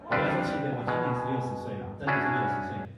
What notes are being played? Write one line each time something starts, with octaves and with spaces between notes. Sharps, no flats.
G3 C4 D4 F4 B4 D5
B2 G#3
C#4 D4 E4 F#4 G#4